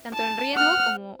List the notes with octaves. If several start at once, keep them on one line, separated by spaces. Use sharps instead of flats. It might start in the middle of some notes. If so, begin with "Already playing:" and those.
A5
F#5 F6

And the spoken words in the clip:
tanto el riesgo como